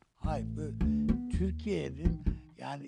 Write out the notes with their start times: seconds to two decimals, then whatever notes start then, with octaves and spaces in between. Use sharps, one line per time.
0.24 A1
0.81 D2
1.09 B3
1.33 D#2
2.05 D#3
2.26 D#3